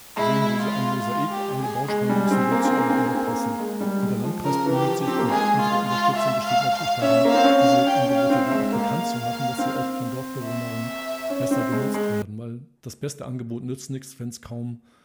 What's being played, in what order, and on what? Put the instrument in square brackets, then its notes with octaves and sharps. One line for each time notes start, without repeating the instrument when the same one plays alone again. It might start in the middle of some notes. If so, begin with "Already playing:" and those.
[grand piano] G#3 [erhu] E4
[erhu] F4
F4
G4
G#4
[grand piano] G#3 [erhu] G#4
[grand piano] G3
C4
A#3
C4
A#3
C4
A#3
C4
A#3
G#3
G3
G#3
F3
[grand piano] C#3 [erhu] A#4
[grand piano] E3
[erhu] G4
[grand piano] F3
[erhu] G4
[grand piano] C4
A#3
[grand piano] G#3 [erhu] G#4
[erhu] F4
F4
E5
F5
F5
[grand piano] C#4 [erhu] E5
[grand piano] A#3
[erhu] F5
[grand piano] C4
C#4
[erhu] F5
[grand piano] C#4 [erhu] G5
[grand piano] C#4
[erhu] F5
[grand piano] C4
[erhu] E5
[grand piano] G#3
[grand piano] A#3 [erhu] F5
[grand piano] C4
[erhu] E5
[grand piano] C#4
C4
G#3
G#3